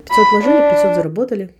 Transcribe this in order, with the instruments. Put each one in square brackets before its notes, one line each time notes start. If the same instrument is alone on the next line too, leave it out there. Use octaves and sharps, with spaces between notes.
[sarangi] B5
D4